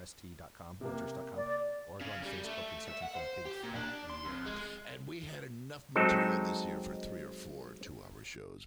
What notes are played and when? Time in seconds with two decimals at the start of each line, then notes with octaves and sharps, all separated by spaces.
0.81 C3 A#3
1.36 D5
2.01 C#3
2.23 G3
2.44 A3
2.88 E5
3.02 F#5
3.15 C5
3.45 G4
3.63 A#2
3.75 D4
4.10 C6
4.25 F2
4.46 G#3
5.96 F#3 G#3 C4 D#4 A4